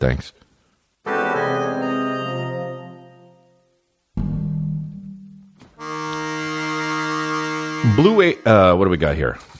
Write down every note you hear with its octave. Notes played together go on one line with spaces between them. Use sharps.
E2 G#3 C4 C#4 F#4 G4 A4 B4
C3 D#5 G#5
D#5 A#5
F3
D#3 G3
D#3 A#3